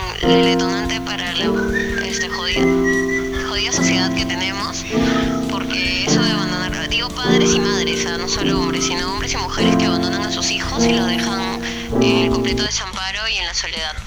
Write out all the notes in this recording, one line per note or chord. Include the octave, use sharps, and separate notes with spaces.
F3 C4 F4 A#4
G3 A#3 E4 A4
F3 C4 E4 G4
A2 F3 C4
C3 E3 A#3 F4 A4
D3 F3 A3 D4
D3 F3 A#3 D4 G4
D3 F3 C4 E4 G4
A2 F3 A3 C4 F4
E3 A#3 F4 A#4
A#2 A3 C4 E4 G4